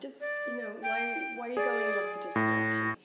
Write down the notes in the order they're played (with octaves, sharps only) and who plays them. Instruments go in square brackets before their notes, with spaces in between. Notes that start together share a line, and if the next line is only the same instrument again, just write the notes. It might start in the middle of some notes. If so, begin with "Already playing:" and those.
[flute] D5
G5
[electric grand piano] G#4 [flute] D5
[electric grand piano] A2 [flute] A#6